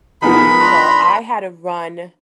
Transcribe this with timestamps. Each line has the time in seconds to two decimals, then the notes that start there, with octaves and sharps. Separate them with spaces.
0.22 F3 G#3 B3 D#4 A#4 B5
0.60 D4 B4 A#5 C6